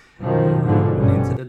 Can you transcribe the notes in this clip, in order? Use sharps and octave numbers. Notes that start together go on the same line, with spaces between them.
F#2 B2 D#3 F3
G#2 B2 D3 F3
A1 G2 B2 G3 C#4